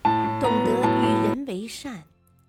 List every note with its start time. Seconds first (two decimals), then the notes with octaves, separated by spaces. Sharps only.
0.05 A2 A5
0.24 A2
0.44 B3 A#5
0.64 F#3
0.83 A2 A5
1.03 A2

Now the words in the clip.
懂得与人为善。